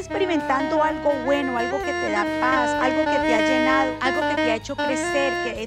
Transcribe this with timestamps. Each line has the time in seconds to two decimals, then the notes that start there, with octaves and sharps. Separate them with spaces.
0.10 D#4
0.34 D4
0.59 D#4
0.76 D4
0.92 D#4
1.09 D#4
1.25 F4
1.42 F4
1.58 F4
1.71 G4
1.83 F4
2.07 D#4
2.15 F4
2.23 D#4
2.52 D#4
2.56 D4
2.81 D#4
3.06 D4
3.23 D#4
3.39 D#4
4.05 F4
4.21 D4
4.37 D#4
4.78 D4
4.90 D#4
5.03 F4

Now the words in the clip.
experimentando algo bueno, algo que te da paz, algo que te ha llenado, algo que te ha hecho crecer, que